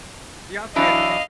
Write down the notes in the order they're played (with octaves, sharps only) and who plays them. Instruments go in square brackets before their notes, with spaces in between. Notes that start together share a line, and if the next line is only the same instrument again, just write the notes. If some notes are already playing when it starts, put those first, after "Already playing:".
[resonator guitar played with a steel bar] E3 F#3 D4 [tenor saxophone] E4 [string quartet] D#5 F5